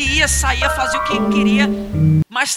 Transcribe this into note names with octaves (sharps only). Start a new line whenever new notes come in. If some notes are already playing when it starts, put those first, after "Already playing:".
C#2 A#6
D#5 A#5 E6 F6 G6
B5 C#6 D6
G#3 A3 G4 D5
F#2 D#3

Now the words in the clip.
ia, saía, fazia o que queria, mas